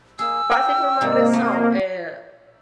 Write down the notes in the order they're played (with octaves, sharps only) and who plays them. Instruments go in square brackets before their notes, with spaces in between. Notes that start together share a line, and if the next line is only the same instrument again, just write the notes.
[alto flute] A#3 [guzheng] G#4 [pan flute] E6
[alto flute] G5
[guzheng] G#2 C3 [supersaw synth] A#3 [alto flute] D5
[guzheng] A3 [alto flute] D#5